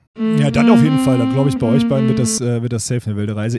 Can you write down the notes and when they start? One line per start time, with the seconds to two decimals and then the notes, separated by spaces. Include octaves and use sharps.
0.18 A3
0.53 A#3
0.89 C4
1.60 A#3
1.95 A3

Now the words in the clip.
Ja, dann auf jeden Fall. Da glaube ich, bei euch beiden wird das, äh, wird das safe eine wilde Reise.